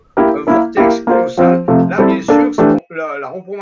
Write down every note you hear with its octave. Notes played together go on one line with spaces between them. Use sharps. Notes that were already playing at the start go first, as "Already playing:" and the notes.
A#3 E4 G4 A#4
A#3 E4 A#4
A#3 E4 G4
A#3 F4 C5
F3 C4 F4 C5
C3 F3 A3
G3 C4 E4 A4
A#3 D4 A4
E3 A3 D4 G4